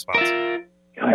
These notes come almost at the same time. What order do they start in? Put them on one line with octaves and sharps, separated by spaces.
A#4 E5 F4